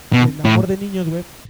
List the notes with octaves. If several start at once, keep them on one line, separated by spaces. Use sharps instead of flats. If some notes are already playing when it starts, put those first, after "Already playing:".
B2
A2